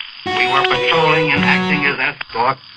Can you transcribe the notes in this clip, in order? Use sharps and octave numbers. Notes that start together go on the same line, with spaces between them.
F#4
B4
F#3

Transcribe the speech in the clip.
We were patrolling and acting as escort